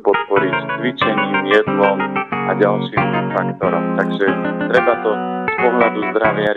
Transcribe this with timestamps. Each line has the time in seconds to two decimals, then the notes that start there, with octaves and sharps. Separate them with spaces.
0.14 G#4 A#4
0.36 C#3 E3 A3 C#4 A4 B4
0.53 A#4 C5
0.69 B4 C#5
1.02 D3 G3 C4 C5 D5
1.18 B4 C#5
1.34 A#4 C5
1.51 C5 D5
1.67 D3 G3 C4
1.83 A#4 C5
2.00 G#4 A#4
2.16 G4 A4
2.32 C#3 F#3 A#3 F#4 G#4
2.97 C#3 F#3 A#3 F4 G4
3.13 D#4 F4
3.30 C#4 D#4
3.63 F3 G#3 C4
4.28 F3 G#3 C4 C#4
4.45 D4
4.61 D4
4.77 F4 G4
4.93 F#3 B3
5.48 A4
5.58 F#3 B3 F#4 G#4
5.81 E4 F#4
6.02 E4 F#4
6.24 C#3 F3 G#3 C#4 E4 F#4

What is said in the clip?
podporiť cvičením, jedlom a ďalším faktorom. Takže treba to z pohľadu zdravia